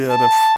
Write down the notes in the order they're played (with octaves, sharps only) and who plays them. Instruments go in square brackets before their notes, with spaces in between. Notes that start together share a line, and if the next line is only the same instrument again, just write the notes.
[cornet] A5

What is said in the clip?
Ja, dat, pff,